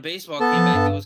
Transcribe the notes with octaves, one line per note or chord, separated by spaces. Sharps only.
B3 A4 A5
F3
G2